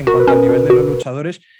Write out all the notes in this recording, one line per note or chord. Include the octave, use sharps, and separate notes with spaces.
F#4 A#4
B4
C#4 A#4
B2
F#4